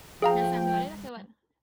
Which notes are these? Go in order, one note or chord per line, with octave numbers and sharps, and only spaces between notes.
F3 G#4 F5 G5 A#5